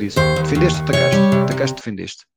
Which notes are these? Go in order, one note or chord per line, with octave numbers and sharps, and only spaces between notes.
D#2 C5
D#2
D#2
D#2
C3 C#5
G3
C3
C3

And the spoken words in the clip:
isso. Defendeste, atacaste, atacaste, defendeste,